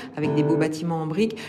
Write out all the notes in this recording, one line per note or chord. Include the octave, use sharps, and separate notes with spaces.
C3 E3 A3 D4 A4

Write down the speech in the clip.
avec des beaux bâtiments en briques.